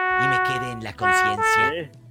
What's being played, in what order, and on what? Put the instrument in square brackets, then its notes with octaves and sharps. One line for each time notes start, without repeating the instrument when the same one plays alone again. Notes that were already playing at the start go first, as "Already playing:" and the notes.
Already playing: [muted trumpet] F#4
F#4
A4